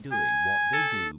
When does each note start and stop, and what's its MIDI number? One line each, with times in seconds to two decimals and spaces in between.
0.12 0.90 80
0.74 1.07 69